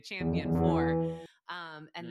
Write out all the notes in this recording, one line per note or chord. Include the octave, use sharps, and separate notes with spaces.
E2
F2
E2
E2
E3